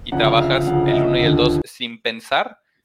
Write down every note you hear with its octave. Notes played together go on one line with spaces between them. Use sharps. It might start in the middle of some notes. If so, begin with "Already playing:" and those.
D2 C#3 F3 F#5
F5
E5
F5
D2 C#3 F3 F#5
D#5
E5
D#2 D3 F3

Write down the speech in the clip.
Y trabajas el 1 y el 2 sin pensar